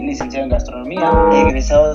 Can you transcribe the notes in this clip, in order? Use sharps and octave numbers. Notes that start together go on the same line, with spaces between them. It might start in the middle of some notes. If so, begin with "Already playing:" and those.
E3 G#3 D#4 A#4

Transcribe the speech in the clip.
licenciado en gastronomía, egresado